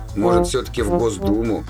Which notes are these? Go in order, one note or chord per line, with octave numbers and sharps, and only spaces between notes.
F3
F3
G3